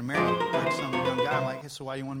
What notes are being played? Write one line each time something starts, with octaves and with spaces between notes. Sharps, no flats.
F2 D3 F3 G#3 D5
C5
A#4
D2 C3 E3 B4
C5
C#5
F2 C3 F3 C#5
B4
B4
C2 C3 C5